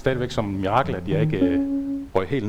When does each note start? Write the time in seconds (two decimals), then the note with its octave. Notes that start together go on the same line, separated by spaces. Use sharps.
0.13 D2
0.84 F2
1.11 D#3
1.41 C#4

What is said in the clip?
stadigvæk som en mirakel, at jeg ikke øh, røg helt